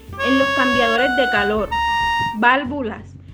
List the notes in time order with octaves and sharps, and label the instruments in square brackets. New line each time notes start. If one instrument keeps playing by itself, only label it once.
[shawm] C#5
F#5
A#5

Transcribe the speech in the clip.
en los cambiadores de calor, válvulas,